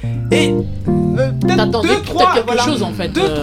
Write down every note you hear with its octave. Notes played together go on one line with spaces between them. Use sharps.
A#2
G3 D4 F4 A#4
G2
D#3 G3 A#3 F4
C3
G3 C4 F4
F2